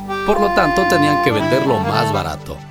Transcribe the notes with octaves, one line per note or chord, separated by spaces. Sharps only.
G4
F4
D4
E4
A3
A#3
A3
G3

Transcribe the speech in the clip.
Por lo tanto, tenían que venderlo más barato.